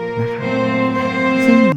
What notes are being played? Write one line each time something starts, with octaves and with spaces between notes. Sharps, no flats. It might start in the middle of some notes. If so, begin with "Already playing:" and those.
Already playing: A#2 F3 A#3 A#4
A#2 F#3 A3 C4 C5
A2 F#3 A#3 C4 C5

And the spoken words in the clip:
นะครับซึ่ง